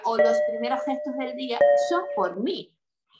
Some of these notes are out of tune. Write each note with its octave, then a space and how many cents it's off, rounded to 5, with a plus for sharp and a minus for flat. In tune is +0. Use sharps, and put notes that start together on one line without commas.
D5 +40
D5 -35